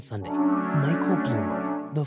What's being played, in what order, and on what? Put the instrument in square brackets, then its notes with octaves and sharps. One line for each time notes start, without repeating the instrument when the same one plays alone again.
[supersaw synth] F#3 A3 C#4 D4